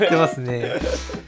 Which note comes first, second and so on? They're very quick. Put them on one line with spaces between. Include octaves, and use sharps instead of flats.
F5 F#4 D#5